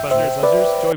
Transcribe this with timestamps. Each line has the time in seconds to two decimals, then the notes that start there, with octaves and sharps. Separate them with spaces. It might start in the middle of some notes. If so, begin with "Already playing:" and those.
Already playing: E5 G5
0.11 C5 E5
0.43 B4 D5